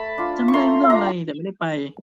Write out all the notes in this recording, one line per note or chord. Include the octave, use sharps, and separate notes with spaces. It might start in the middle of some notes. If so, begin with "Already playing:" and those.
Already playing: A3 A5 B5
D4 F4
C#6
A3 A#5 C6
D4 F4 A#5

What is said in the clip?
จำไม่ได้เรื่องอะไรแต่ไม่ได้ไป